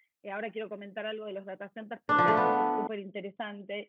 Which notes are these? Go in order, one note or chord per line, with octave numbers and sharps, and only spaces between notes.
D4
F3
A3
B3